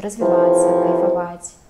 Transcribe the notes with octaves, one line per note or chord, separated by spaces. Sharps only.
A2 C3 E3 F3